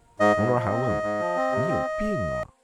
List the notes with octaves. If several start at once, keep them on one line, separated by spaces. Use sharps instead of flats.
G#2 D#5
G#2
F3
C4
G#2
G#2
F3
C4
C3
C4